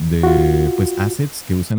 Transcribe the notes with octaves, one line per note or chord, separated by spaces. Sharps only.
F4 F#4